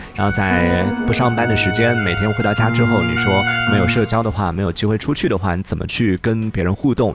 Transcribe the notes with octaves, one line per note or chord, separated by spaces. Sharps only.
F#5
B3
B3
A#3
G#3
A#2
G#2
F5
F5
A#2
F#5
F5
A#2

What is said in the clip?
然后在不上班的时间，每天回到家之后，你说没有社交的话，没有机会出去的话，你怎么去跟别人互动？